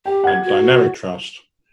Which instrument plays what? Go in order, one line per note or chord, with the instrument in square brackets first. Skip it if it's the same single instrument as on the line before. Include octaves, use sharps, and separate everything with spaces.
[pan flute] G4 [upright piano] G5
[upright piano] F#5 G#6
[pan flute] F#4